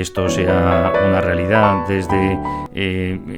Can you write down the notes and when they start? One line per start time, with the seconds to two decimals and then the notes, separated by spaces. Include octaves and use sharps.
0.17 D5
0.26 F#2 E3 B3 C#5
0.48 B4 D5
0.71 C#5 E5
0.86 C#5
0.94 B4 D5
1.55 B5
1.63 A5 C#6
2.09 D2 D3 F#3 G5 B5
2.45 B5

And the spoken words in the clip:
esto sea una realidad desde eh,